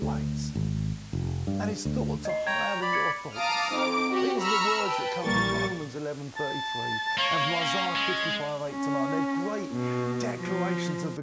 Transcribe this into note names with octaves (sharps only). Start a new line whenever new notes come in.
D2
G#1
F1
G2
D2
D#5 C7
C#5 G5 A#5 G#6
D5 B5
G#6 C#7
F5 A5 A#5 D6 D#6 F6
F2 C4 D#4 D6
F#4 G4 F#5
A#5 B5 C#6 E6 F6
B4 G5 A5
A#1 G3 A#3 C#6 A6
A5
A#3 C#5
C#4
G#3
C#4
B2
F3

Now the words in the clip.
ways. And his thoughts are higher than your thoughts. These are the words that come from Romans 11:33 and from Isaiah 55 8 to 9. They're great declarations of the